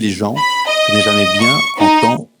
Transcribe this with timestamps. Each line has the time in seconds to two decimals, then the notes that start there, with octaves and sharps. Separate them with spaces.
0.37 B5
0.68 D#5
1.42 C#6
1.78 D#4